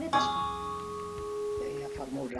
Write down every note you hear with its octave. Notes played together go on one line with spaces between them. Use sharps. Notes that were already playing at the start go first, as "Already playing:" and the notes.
G#4 C#6 D6